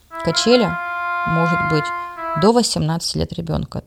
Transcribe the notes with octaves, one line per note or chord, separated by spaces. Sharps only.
E4
F4
F4
E4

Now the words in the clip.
качеля может быть до 18 лет ребенка.